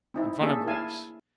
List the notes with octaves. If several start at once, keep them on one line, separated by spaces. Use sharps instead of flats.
C4 D#4 E4
A#3 C#4 D4 G#4 A4 E5
E4 F5 G#5 A5